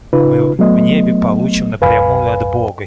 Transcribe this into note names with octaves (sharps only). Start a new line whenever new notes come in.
C#3 D#4 F4 B4
F#3 A3 B3 D#5
C2 F#2 B4 F5 G#5 B5